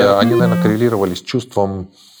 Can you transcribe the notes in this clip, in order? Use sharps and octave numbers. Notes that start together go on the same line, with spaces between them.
A#3
F4
F3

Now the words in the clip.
они, наверное, коррелировали с чувством